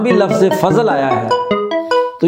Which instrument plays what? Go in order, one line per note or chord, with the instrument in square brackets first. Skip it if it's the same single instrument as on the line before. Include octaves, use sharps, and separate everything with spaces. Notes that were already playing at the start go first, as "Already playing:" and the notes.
[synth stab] F#3
A3
D#4
D#3
C#4
F#4
B4
G#3
E4
B4